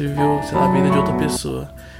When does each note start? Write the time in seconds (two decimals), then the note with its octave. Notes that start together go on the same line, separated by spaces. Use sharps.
0.17 D4 G#5 A#5
0.36 D4
0.54 F#3 A5 B5
0.73 F#3
0.90 A3 B5 C#6
1.08 B2